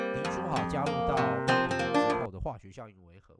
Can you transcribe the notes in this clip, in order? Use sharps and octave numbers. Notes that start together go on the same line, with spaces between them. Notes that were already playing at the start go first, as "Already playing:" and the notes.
Already playing: G3 A#3 C4
F2
F2
A#3
C3
F3 C4
C4
A#3
D4
A2